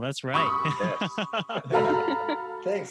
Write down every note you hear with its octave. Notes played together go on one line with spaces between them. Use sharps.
B5 C#6 D#6
F#4 A4 F5 A#5 B5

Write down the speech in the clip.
That's right. Yes. Thanks.